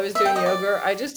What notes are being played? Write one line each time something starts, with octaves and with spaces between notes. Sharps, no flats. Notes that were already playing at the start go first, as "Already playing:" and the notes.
E5
G5
D#5
D5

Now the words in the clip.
was doing yoga, I just